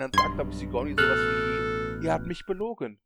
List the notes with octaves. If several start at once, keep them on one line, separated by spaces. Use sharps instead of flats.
B1 G2 C6 G#6
A1 B2 A4 F6 F#6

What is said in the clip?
dann sagt, glaube ich, Sigourney sowas wie, ihr habt mich belogen.